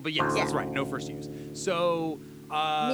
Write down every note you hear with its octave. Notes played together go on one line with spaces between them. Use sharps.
A1 D2 C5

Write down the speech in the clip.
but yes, Yeah. that's right. No first use. So uh,